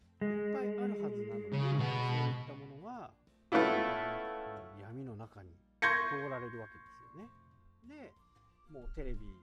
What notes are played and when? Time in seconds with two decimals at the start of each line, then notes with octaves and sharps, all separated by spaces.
0.21 G#3
1.52 C#3
1.78 B2 B3
3.52 A3 B3 C#4 E4 F4
5.82 C6 C#6 G6 G#6 A#6 C#7